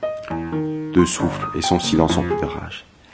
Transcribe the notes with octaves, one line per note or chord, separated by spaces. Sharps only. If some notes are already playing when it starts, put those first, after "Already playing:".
D#5
E2
D#3
C6
G1
D#6
G5
F#1
F2
G#4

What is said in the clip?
Deux souffles et son silence empli de rage.